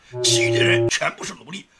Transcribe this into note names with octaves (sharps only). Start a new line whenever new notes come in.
B2
A#2